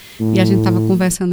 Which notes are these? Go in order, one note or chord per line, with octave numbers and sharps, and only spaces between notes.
A2